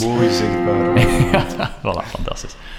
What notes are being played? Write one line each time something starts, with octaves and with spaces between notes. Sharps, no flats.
F3 C4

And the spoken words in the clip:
Mooi zichtbaar op voilà, fantastisch.